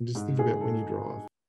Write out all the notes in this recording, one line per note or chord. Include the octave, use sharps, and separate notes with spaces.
G#2
G#4
G#2
A4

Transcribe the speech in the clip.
And just think about when you drive.